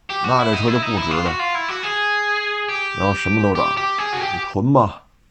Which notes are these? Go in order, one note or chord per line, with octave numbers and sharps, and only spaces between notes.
G4
F#4
E4
D#4
E4
D#4
E4
F4
F#4
F4
E4
F#4
G#4
G4
G4
G4
G#4
F#4
G4